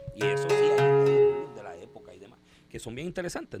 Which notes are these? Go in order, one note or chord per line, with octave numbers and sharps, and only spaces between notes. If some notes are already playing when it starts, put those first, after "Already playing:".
Already playing: C#5
C#3
F#3 G#4
C#3
F#3